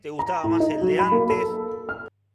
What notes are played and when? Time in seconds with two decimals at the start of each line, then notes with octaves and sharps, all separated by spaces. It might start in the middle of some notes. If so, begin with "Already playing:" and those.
0.19 A#5
0.44 A2
0.60 D#4
0.81 F#3
0.99 B5
1.12 A#3
1.30 A4
1.89 F6